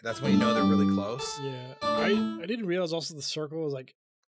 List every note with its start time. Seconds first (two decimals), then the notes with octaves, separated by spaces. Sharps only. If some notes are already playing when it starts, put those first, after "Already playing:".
0.09 E4
0.24 G2 A3 A4
0.34 E5
0.40 D4 D5
0.56 G2 G4 G5
1.19 A4 A5
1.82 A2 D4 D5
1.97 A3 A4
2.13 E4